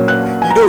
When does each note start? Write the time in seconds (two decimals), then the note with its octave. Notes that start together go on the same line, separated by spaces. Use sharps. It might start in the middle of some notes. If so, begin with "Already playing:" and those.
Already playing: A#2 F#3 A#3 C#4
0.08 F#6
0.42 G#5
0.50 A#5